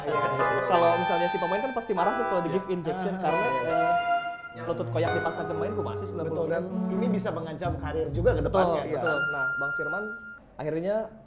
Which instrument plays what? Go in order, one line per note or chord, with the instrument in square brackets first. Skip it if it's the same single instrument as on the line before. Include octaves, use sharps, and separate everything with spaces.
[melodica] G#3 F5 C6
G#4 B4 D5
G5 A5
E4 G4 B4
[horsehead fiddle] B4
F5
[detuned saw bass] A#2
[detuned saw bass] G2 [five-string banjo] F4 F#5 [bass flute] G#4
[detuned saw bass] F#3 [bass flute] A3
[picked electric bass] E1 C#3
A#1 G#2 E3
[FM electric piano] F6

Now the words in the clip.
iya, iya, iya, Kalau misalnya si pemain kan pasti marah tuh kalau di give injection karena eh, lutut koyak dipaksakan main gue masih 90 Betul dan ini bisa mengancam karir juga ke Betul, depannya. betul. kan? Nah, Bang Firman akhirnya